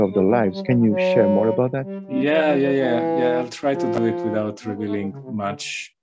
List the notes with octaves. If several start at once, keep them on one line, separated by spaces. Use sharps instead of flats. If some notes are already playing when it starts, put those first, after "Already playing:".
G#3
G3
G3
G3
F#3
F3
F#3
G3
G3
F#3
F3
F3
E3
F3
B3
A#3
A3
D#3
C#3
C3
D3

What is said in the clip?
of their lives. Can you share more about that? Yeah, yeah, yeah, yeah. I'll try to do it without revealing much